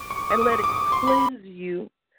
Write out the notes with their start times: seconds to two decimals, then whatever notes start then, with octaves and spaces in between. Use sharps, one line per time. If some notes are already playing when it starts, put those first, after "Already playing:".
Already playing: C#6 D6
0.11 C#6
0.30 D#6
0.41 D6
0.52 C#6
0.64 D6
0.92 C6
1.07 B5